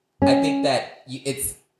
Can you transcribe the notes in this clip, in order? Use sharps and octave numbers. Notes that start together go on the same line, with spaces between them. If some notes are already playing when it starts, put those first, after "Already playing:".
C#4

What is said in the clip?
I think that it's